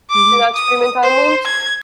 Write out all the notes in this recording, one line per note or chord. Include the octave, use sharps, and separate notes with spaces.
D6
D#6
C5
G#6